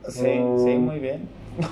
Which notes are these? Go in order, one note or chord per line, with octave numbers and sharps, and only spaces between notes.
B2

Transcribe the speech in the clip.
Sí, sí, muy bien.